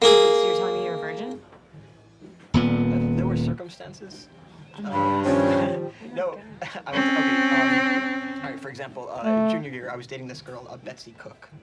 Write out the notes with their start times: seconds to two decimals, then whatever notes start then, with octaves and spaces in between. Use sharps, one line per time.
0.02 A#3 G#4
2.54 D#1 A#2 B3
4.93 G2 B5
5.25 D#3 F3 G3 C#4 C#5
6.92 C4 C#4
9.25 A3